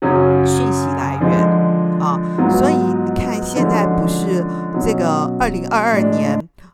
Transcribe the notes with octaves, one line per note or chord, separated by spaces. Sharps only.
F#2 C#3 F#3 C#4
D3 F3 G#3
G#2 F#3 B3 F4
D3 F3 G#3 C#4 F#4
B2 F#3 C#4
A2 G#3 D4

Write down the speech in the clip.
讯息来源啊。所以你看，现在不是这个二零二二年。